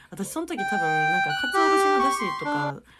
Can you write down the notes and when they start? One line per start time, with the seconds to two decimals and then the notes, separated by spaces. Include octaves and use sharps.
0.58 G5
1.30 F#6
1.54 G4
1.99 C#6
2.19 C6
2.45 D4